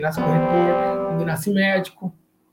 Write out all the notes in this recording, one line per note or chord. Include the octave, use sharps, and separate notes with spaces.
F3 G3 B3 C4